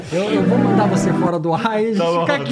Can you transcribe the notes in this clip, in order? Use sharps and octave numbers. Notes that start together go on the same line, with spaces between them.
B2 F#3 A#3 D4
D#3 G3 B3 E4